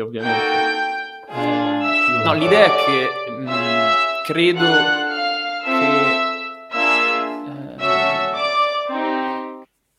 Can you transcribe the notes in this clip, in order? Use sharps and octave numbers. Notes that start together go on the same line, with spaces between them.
A#3 D#4 F#4 A4 G5 G6
D4 F4 G#4
E5 E6
C#4 F#4 A4 D5 D6
C#4 F4 G#4 E5 E6
D4 F4 A4 F#5 F#6
F5 F6
C4 F4 A4 E5 E6
A#3 D4 F4 G#4 E5 E6
C#4 F#4 A4 E5 E6
D5 D6
C4 D#4 G4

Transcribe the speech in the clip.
ovviamente. Eh, no, l'idea è che mh, credo che... Ehm,